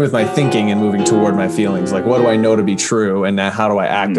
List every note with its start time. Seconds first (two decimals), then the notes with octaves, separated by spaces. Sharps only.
0.18 F#3 G3 G4
0.41 F#3 G#3 F4 B4
0.78 F#5
0.98 E3 A#3 F4 G#4
1.67 C3
2.16 E4 A4 D#5 G5